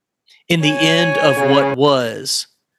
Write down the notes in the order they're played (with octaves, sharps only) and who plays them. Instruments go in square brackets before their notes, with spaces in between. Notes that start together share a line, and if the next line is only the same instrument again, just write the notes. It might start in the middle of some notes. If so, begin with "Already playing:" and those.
[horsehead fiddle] C#5 G#5
[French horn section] C#3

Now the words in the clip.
In the end of what was,